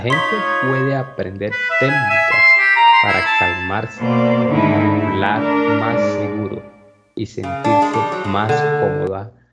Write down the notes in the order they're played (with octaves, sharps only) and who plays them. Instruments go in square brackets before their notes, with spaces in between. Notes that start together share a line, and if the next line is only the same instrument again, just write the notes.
[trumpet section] D#4 F4 [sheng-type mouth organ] C#5 [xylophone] C6 B6
[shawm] B4
E5
G#5
E5
C6
G4
A#5
C6
E4
A5
[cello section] B2 A#3 C5 D5
G#2 D3 D#3 A3 D#4 E4
A3 E4
D4 A#4
G#2 D5
[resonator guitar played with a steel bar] C#3
D4
G#3
G3
F#3
G#3
[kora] D3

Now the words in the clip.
gente puede aprender técnicas para calmarse, hablar más seguro y sentirse más cómoda